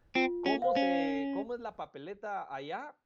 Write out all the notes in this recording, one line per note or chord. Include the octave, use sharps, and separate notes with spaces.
C4 F4
C#4
C5 F5
C#4